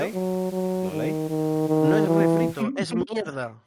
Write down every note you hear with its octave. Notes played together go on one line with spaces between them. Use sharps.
F#3
F#3
D#3
D#3
D#3
E3